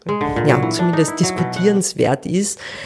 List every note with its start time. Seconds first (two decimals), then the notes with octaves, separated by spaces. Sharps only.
0.09 G#3
0.21 D3
0.36 A#2
0.49 F#3
0.63 E3
0.79 D4
0.93 D#4
1.08 E4
1.23 F#3
1.38 B2
1.56 F#5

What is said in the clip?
ja, zumindest diskutierenswert ist.